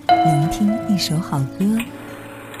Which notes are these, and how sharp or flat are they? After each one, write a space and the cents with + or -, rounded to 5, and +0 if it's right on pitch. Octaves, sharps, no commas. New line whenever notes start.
F5 +35